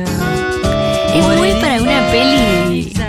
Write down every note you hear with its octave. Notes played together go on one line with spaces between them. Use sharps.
B3 F#4
D5 E5
F4 D#5 F5